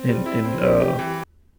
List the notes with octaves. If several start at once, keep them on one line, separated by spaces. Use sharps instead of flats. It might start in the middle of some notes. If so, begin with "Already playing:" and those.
Already playing: C4
G3
E4
C4
G4
G4
E3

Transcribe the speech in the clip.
in in uh